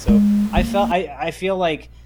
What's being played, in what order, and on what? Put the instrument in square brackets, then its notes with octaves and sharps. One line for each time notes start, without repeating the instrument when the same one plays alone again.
[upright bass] G#3
A#3